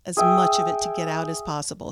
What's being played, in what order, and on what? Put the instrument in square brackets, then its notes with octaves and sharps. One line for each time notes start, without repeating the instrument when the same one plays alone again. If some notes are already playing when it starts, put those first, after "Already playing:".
[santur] G#4 E5 G5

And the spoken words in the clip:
as much of it to get out as possible.